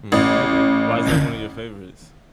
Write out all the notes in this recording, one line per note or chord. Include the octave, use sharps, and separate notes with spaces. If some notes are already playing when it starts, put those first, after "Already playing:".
A1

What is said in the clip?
Mhm, maybe. Why is that one of your favorites?